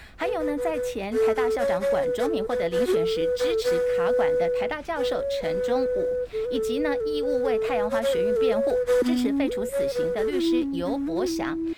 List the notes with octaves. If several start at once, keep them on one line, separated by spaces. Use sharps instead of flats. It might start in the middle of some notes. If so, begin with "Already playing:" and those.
B4
B4
B4
B4
A4
A4
C#5
C#5
B4
B4
A4
B4
B4
F#4
A4
B4
B4
A4
B4
B4
C#5
B4
A4
B4
A4
B4
A4
B4
A4
B4
C#5
C#5
B4
A4
C#5
B4
B4
B3
C#4
B4
C#5
B4
A4
F#4
E4
C#4
C#4
E4
F#4
E4